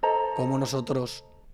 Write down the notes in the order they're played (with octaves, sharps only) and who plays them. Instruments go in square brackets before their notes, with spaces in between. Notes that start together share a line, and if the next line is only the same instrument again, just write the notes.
[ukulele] A4 C5 D#5 A#5